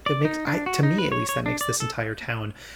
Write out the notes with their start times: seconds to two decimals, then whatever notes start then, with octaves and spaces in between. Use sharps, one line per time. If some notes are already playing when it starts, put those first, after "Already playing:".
0.06 D5
0.25 D#4
0.47 D4
0.66 F#4
0.83 D#4
0.98 B4
1.12 C#5
1.29 C#5
1.46 D4
1.61 D5
1.80 A4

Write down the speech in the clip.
it makes i to me at least that makes this entire town